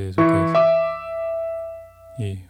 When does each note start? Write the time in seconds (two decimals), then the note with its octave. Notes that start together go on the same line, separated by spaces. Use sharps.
0.18 E3 E4 C#6
0.55 E5 D6